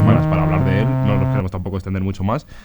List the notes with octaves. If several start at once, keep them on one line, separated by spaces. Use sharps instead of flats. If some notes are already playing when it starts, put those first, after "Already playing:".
Already playing: D#3
C3